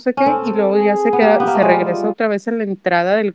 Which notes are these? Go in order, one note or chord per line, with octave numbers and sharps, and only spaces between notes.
C#4
C4 A4
G#4
B3
A#3 G4
B3
A#3
A3
G#3
G3 F4